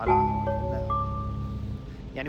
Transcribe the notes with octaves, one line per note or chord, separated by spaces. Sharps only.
C#2 G#2 F#4 G#5 A5
C#5
D6